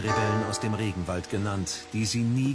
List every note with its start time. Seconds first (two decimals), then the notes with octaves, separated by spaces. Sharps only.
0.07 D4 D#4 F4 G4 A4 D5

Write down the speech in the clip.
Rebellen aus dem Regenwald genannt, die sie nie